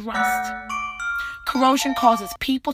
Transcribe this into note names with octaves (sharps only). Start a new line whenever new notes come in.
A3 F#5 E6 F#6 A6 C#7
C#6 D6 D7
F6
A5
F5 A5
A5 D6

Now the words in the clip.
rust. Corrosion causes people